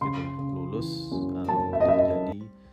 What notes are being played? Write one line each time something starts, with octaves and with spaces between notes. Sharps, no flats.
C#3 C6
C#3
E3
F#2
F#2 A5
E5
D#5
F#2 E5
D#5